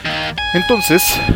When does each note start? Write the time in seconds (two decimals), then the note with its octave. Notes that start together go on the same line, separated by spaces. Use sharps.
0.05 D#3 A#3
0.38 G#5